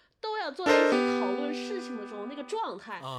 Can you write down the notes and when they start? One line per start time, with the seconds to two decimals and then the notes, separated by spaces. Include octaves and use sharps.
0.66 D4 A4 A#4 C5 D#5
0.92 B3 G4